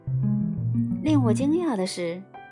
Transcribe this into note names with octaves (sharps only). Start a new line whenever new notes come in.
C3
G#3
E3
A#2
A#3
F#3
A#2
A#3
F#3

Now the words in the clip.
令我惊讶的是，